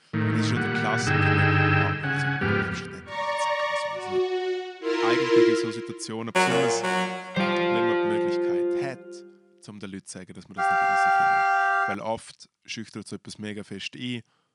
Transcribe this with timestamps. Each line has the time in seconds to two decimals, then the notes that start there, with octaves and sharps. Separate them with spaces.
0.13 A2 D#3
0.57 A#2 G3 F#5
1.07 G2 D3 D#4 G#4 G5 E6
2.03 C#3 F#5 G#5
2.41 F2 G#2 G3 B3 G4 F6
3.04 D5 A#5 C#6
3.92 F#4
4.80 E4 F4 A#4 C6
6.36 F#3
6.50 A#2
6.83 F#3
7.36 G3 F4 C5 D7
10.58 G4 F5